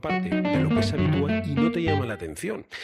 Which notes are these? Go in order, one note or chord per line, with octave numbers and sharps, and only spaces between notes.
F#3 F#4
F#3 D#4
D4
D#3 C4
A#3
G2 A3
F#2 F#3
D#3
F#3
A3
A#3
G2 G4